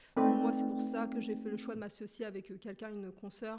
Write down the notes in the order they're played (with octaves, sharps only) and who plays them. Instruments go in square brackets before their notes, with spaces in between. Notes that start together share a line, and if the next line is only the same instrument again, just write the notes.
[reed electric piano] A3 C4 D#4 B4 D5 G5